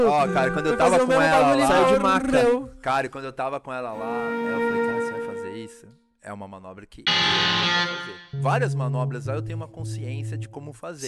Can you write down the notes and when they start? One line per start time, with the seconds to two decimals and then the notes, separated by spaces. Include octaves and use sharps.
0.25 G4 B4
1.99 C4
3.94 A#3 A#4
7.08 F3 G#4
7.63 F3
8.33 C#3
9.25 A2
9.79 A2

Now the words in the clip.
Ó, cara, quando eu Foi tava com ela lá. saiu de eu- maca. Cara, e quando eu tava com ela lá, eu falei, cara, você vai fazer isso? É uma manobra que eu não ia fazer. Várias manobras lá eu tenho uma consciência de como fazer.